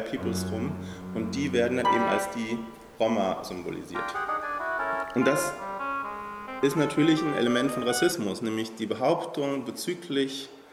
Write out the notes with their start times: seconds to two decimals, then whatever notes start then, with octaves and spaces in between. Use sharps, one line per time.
0.16 F#2
0.87 F#2
1.85 G3 B5
3.94 D4 F4 G5 A#5
4.14 G4 G#4 F#5
4.28 D4 D#4 G#4 F#5
4.42 D4 D5 G#5
4.59 E4 F#4
4.78 C#4 E4 A4 A#4
5.21 F4
5.59 G3
5.79 C#4
6.04 G#3
6.48 C4
6.61 F3
6.76 A4
6.97 C4
7.17 G4
7.46 D5
7.68 D#5
7.89 F#5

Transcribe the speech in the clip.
Peoples rum und die werden dann eben als die Roma symbolisiert. Und das ist natürlich ein Element von Rassismus, nämlich die Behauptung bezüglich